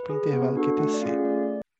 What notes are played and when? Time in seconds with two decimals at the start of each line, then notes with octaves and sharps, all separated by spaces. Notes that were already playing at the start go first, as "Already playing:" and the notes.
Already playing: B4
0.10 G#4
0.33 B3
0.56 D4 F#4 A4
0.78 A3 F#5
0.94 D5
1.02 C#4 F4 G#4 F5
1.24 A3 D5
1.43 D5